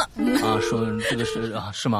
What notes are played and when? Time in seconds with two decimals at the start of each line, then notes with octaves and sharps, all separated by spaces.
0.19 D4
0.27 F4
0.44 A4
0.53 A#4
1.22 A4